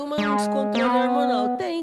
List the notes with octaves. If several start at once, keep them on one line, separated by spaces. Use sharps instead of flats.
G#3
A#3
B3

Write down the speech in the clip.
uma, um descontrole hormonal. Tem,